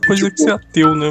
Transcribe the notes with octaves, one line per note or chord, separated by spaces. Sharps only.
A6
E6